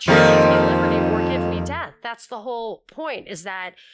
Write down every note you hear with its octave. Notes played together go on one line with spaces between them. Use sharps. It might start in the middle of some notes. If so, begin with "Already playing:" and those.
F2 D#3 F3 G3 A#3 D#4 A4